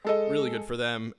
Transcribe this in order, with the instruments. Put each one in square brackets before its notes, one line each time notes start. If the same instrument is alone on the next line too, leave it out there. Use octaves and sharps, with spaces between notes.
[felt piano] G#3 A4 D#5